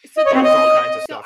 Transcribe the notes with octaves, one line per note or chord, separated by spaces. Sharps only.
D#5
C#5
C4
D#5